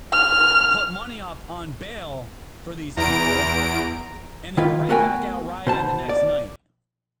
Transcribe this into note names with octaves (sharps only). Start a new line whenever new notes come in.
F6
E2 A#5 D7
D#3 E4 F4 B4
A3 B3 F#4 A#4 G5 G#5
B2 C5 A5
D5